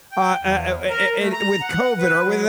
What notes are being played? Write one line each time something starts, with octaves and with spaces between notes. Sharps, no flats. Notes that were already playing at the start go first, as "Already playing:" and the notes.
G5
E2
A#4
A3
A#5
F#5
B4
F#3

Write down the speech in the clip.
Uh, uh, uh, uh with COVID or with the